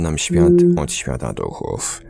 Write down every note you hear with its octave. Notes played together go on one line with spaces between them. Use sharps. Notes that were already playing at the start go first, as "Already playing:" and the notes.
F3